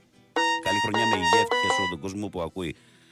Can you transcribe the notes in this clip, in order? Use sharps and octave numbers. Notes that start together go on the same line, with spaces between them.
E3 A#5
A#5
G#3 A#5
G#3
A#5
A#3
B3 B5
C4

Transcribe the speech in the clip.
Καλή χρονιά με υγεία, ευτυχία σε όλο τον κόσμο που ακούει.